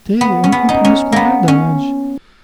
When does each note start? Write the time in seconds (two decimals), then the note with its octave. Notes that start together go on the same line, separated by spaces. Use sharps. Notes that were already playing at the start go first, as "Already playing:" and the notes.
0.21 B3
0.44 C#4
0.52 B3
0.69 D#4
0.85 C#4
1.12 A#3 B3
1.48 C#4